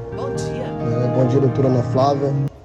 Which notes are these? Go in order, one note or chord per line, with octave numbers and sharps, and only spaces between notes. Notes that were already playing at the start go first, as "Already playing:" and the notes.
Already playing: A#2 C#4 F4 A#4
G3 A#3 G4
D#3 G#4
A#4
G#3
F5
D#3 D#5
D#5
G#3 G#4
F4
A#2 F4
G3 A#3 D#4
A#2 C#4
G3 A#3 C4
C#3 C#4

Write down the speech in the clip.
Bom dia. É, bom dia, doutora Ana Flávia.